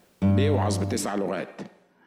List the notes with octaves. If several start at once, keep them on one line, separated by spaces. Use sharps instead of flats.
G2